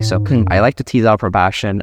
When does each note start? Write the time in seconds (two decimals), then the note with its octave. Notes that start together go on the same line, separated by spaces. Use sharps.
0.00 A2
0.13 G#2
0.25 G2
0.37 F#2
0.50 F2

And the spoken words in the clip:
So Hmm. I like to tease out for passion.